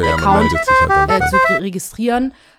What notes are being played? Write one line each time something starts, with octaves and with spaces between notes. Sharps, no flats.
B5
F6
D4
B5
E5
C5
G4
A4
F#5
C5
E5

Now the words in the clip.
Okay, ja, einen man Account meldet sich halt damit äh, zu re- registrieren.